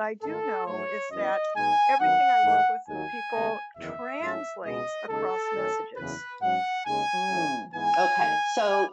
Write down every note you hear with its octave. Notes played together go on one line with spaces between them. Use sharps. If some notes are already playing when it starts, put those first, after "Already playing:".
G#2 D#3 A3 D#4 A4
G#2 F#3 A3 C#5
F#2 E3 B3 D#5
B1 B2 G#3 D#4 G#5
D#2 D#3 F#3 B3 F#5
G#2 E3 A3 D#4
D#2 D#3 F#3 G#5
D#2 C#3 G#3 B3 D#4
F#1 E2 D#3 E5
G#2 F#3 A3 C#4
C#2 B2 G#3 D#5
D#2 C#3 G#3 D#4 A4
F#2 D#3 A3 C#4
F#1 E2 C#3 B4
G#2 F#3 C#4 F#5
D#2 C#3 G#3 G#5
G#2 E3 A3 C#4
G#2 E3 G#3 B3 G#5
D#2 D#3 A3 D#4